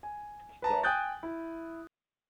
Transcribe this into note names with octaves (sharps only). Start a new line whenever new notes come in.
G#5
B4 A5 A#5
G5 G#5 D#6 F#6 G6 A6
E4